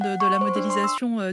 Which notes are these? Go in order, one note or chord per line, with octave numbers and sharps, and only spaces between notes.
F#5
C#6
C5
D4
C6
E6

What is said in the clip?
de, de, la modélisation